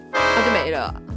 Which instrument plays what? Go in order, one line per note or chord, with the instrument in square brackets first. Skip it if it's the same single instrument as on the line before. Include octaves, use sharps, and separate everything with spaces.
[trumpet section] C#4 D#4 E4 G#4 C5 D5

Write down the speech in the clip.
啊就没了。